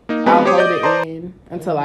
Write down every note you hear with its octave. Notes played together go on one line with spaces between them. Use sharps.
A#3 D#4
G#3 B3 C4 D#4 F#4 B4
G4 C5 C#5 D6 D#6
D5 D#5 G6
C5 D5 A5 A#5 C6